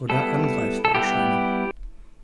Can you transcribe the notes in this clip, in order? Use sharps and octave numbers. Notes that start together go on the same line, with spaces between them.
G3 B3 E4 A4
A4
G3 B3 E4 G4